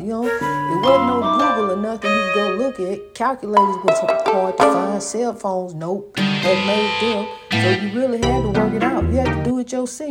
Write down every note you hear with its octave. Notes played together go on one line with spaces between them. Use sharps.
A#4 C#5
D3 B5
F#2 F4 F5 C6 D6 E6
D#4 E5 D6
C5 D5 F5 B5
C#5 D#5
B5
E5
G3 E5
G4 A4
C#3 A3 D5
D3 D#3 G3
A4 B4 C5 D#5
A2 G3 B3 F5
C2 C3 E3 G4 B5
G3 B3 F4
E4 F4 C#5
E2
D3 A#3 D#4 G4 A#4